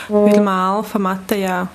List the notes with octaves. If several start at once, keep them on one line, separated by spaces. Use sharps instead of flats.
G#3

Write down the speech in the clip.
pirmā Alfa Matejā,